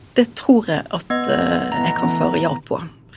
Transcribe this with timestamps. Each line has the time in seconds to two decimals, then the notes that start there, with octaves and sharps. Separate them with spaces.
1.10 B3 D#5
1.72 E3 A3 B3 A#5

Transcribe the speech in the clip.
det tror jeg at eh, jeg kan svare ja på.